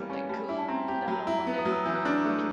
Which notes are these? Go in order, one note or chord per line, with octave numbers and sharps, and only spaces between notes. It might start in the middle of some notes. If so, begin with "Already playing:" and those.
Already playing: E3 G3 A#3 B3
C#4 G#5
G3 A5
E4
A5
C4 A#5
G4
F#3 B5
A#5
E4
A#5
B3 A#5
D#6
F#3
E6
E3 G6
F#6
D4 F6
F#6
A3